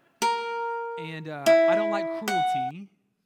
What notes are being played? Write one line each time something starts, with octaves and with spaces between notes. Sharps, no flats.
A#4
E4
F#5